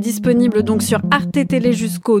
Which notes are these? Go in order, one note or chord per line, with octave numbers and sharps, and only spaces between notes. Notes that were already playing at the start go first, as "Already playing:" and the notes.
Already playing: G#3
F3
G3
G#3
G2 G3 A#3
G3 A#3
D#3 G3
F3 G#3
F3
F3
F3
F3 G#3
F3